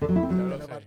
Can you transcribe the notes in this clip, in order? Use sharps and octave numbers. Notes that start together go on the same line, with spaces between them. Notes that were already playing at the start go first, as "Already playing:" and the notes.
D3
F#3
E4
C4
F#3